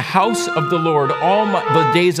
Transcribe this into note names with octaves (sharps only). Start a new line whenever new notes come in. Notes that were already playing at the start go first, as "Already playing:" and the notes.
F4 F5
D#6
A#4 B4 A5
A4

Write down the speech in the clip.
house of the Lord all my, the days